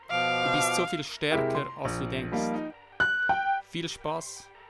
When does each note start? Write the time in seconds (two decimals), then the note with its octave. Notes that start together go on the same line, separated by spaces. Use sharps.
0.11 B2 F3 F5 D6
1.31 C3 G#3 E4 G4 A#4
1.55 C6
1.85 A#1
2.32 F3 G3 A#3 D#4 F4
2.54 D#4
3.00 F#6
3.29 G5